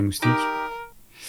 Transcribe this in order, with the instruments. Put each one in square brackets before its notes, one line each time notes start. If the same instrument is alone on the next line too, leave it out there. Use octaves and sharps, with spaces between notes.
[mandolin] D#4 G4 D6 [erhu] A#4